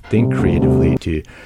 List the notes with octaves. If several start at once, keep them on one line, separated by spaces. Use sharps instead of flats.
C3 G3
D2
C3 G3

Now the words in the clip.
think creatively to